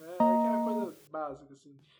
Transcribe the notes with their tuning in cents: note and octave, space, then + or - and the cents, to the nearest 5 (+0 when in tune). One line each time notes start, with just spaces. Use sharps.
A#3 +0 D#5 +5 A#5 +0